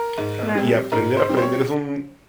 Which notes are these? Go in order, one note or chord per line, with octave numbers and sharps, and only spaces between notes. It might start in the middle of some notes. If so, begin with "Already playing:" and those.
Already playing: A#4
G#2
G3 C4
G#2 A#4
C5
G3 C4
C5
C#5